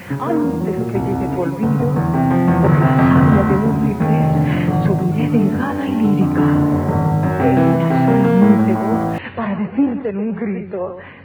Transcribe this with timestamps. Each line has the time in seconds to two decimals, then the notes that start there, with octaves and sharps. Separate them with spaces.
0.10 C#3
0.27 A#3
0.44 E2
0.61 F#3
0.77 A#2
0.95 C2
1.12 C2
1.29 C#3
1.46 C#3
1.63 G1
1.80 G1
1.96 E2
2.14 C3
2.30 F3
2.48 E2
2.64 G1
2.81 C3
2.98 F2
3.15 G1
3.32 D2
3.49 C#3
3.66 D2
3.83 C#3
4.00 D#2
4.17 F1
4.34 D3
4.51 F3
4.68 G#1
4.85 G#1
5.02 G#1
5.19 D3
5.36 A3
5.53 G2
5.70 G2
5.87 G2
6.04 D3
6.21 F2
6.37 D3
6.55 F#1
6.72 F#2
6.89 G#1
7.05 G#1
7.23 F#2
7.40 C3
7.57 E3
7.73 E3
7.90 C3
8.08 A#3
8.24 A#3
8.42 A2
8.59 A2
8.75 A2
8.92 A1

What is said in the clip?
antes que llegue tu olvido, por la savia de un ciprés subiré delgada y lírica, hecha solamente voz para decirte en un grito,